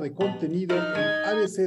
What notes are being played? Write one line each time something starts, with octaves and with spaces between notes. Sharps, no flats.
B2
D#4 E4 A#4 F6
G#3 G#6